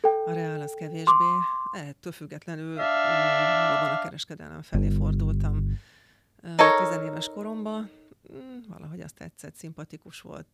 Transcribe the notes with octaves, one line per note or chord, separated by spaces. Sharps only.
A4 G5
C6 D6
D4 E5 F5
G1
D#4 A4 A#4 C#5